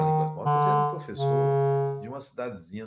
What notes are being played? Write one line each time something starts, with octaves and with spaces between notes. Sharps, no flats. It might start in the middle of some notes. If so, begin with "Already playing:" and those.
Already playing: D#3
D3
C#3